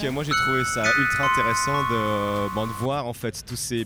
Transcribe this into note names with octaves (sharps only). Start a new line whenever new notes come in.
E6 F#6 C#7 F#7
D#6 F#6 A6 B6 C#7 D#7
C6 C#7
C#6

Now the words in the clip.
que moi j'ai trouvé ça ultra intéressant de, ben, de voir en fait tous ces